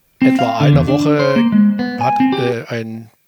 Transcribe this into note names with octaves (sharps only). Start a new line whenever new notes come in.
C4
F5
D3
E2
D4
C5
A#3
G#3
B3
G#5
C4
G4